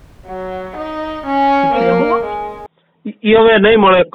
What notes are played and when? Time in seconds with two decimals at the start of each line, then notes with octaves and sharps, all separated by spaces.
0.27 F#3
0.77 D#4
1.26 C#4
1.75 A#3
2.25 G#3